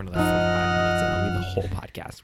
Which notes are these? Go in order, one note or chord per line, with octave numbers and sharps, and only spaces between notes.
F#2 F3 D#4 D#5 F#5 F6